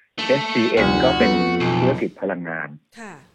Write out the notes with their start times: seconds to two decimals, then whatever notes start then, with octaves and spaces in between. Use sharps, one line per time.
0.19 A3
0.77 F1 D2 F#4
1.20 F2 A3 B3 B4
1.60 B1